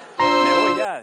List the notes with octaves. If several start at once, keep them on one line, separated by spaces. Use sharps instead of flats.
D4 F4 C5 A#5 C6 E6